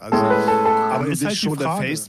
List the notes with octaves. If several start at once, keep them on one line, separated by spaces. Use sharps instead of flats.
A2 G#3 C#4 A4
B4
A4
A4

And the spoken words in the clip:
Also Aber wenn ist du halt schon eine Frage.